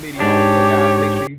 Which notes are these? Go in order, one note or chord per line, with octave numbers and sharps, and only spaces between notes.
G#2 D4 G4 C#5